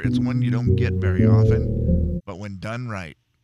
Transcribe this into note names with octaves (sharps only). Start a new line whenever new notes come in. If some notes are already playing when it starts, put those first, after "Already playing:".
B2
F#2
A2
D#1
F3